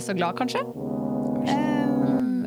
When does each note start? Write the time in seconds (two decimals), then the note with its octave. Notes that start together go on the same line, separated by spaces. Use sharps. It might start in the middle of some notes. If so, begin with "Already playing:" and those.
Already playing: B2 A#3
0.74 D#2 C#3 G#3 B3